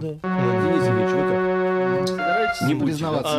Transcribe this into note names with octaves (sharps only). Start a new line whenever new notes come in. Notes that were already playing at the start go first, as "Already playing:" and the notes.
F#3
F5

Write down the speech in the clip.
Да. Э, Денис Евгеньевич, вы как? Собираетесь Не признаваться?